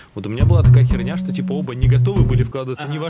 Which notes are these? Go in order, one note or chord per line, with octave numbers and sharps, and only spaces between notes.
F#2 A#2
B2
F#3
B2
D#1 C#3